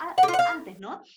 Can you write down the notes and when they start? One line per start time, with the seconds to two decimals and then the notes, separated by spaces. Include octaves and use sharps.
0.18 F#5
0.23 G4
0.28 F4
0.34 F#5
0.39 F5